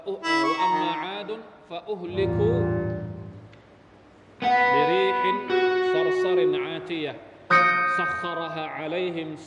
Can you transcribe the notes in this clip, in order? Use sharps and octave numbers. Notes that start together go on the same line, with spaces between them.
E4
C#6
A#5
D#3
A1 E2 G2 A#2
B3 F#5
F#4
D#6 G6 A#6 C#7 D7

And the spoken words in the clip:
وأما عاد فأهلكوا บิริหินซารซารินอาตียะซัครฮะอาลัยฮิม